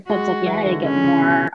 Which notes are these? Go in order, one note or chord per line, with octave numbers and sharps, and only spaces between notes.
G#3 F#4
E3
D3
C#3 C#4
C#3
B2